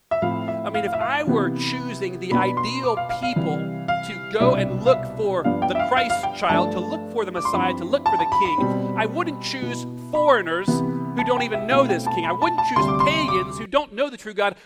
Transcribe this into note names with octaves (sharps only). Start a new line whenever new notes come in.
E5
A2 F3 C4 E4 F5
E5
F5
F5
E5
F5
C3 E3 B3 E4
B2 B3 D4 B5
C6
D6
F5
F5
F5
C3 E3 G3
F5
C2 B2 G3 B3 D4 E5
F5
E5
G2 F3 B3 D4 F5
G5
E5
F5
F5
F5
G5
G2 F3 A3 D4 A5
D6
C6
G2 F3 C4 E4 B5
A5
A5
B5
B5
B2 G3 C4
B2 B3 E4
B5
C3 E3 B3
A5
G5
E5
B2 A3 C4 E4 F5
G5
A5
B5
A5
A5
D2 C3 G3 C6
D6
C6
D6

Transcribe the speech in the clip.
I mean, if I were choosing the ideal people to go and look for the Christ child, to look for the Messiah, to look for the king, I wouldn't choose foreigners who don't even know this king. I wouldn't choose pagans who don't know the true God.